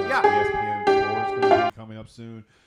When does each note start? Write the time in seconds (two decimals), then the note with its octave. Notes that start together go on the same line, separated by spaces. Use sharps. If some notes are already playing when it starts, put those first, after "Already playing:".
Already playing: G4
0.24 G#4
0.87 G4
1.42 G4
1.51 F4